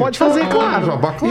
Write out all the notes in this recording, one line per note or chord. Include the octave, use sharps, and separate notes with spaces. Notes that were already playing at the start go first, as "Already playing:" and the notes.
D4
C4
F#3
C#4
A3